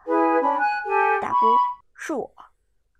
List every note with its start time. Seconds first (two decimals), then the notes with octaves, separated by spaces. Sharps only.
0.06 E4 G#4 B4 G#5
0.41 C#4 D4 B5
0.57 G#5 F#6
0.85 G4 A4 G#5
1.29 B5 C#6